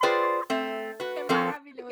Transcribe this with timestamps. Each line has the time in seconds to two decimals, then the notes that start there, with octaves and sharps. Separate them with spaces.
0.03 F4 G#4 B4 C5 D5 G5
0.50 A3 C4
1.00 F#4 B4
1.29 F3 C4 A4 A#4